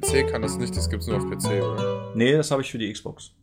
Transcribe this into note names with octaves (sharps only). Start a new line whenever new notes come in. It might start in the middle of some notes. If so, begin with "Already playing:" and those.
G4
E2 A4
C#3 F#3
E2
C#3 F#3
A2 B4
C#5
G3 B4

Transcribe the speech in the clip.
PC kann das nicht, das gibt es nur auf PC, oder? Nee, das habe ich für die Xbox.